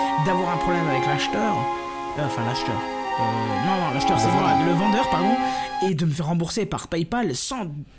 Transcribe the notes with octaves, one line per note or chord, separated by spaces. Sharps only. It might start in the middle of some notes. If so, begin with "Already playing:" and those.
Already playing: C#4 G4 A#5
C#4 F4 G#4 G#5
G5
C#4 F4 G#4 G#5
C4 E4 G#4 A#5
C4 G4 A#5
G#5
C#4 E4 G#4 G5
C4 G4 A#5
G#5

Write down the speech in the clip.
d'avoir un problème avec l'acheteur, euh, enfin l'acheteur, euh, non, non, l'acheteur c'est moi, le vendeur, pardon, et de me faire rembourser par PayPal sans